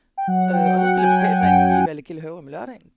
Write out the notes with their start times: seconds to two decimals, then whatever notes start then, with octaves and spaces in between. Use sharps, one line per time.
0.18 G5
0.27 F#3 F#5
0.53 G5
0.66 F#3
0.78 F#5
0.98 G#5
1.03 F#3 G5
1.41 F#2 G5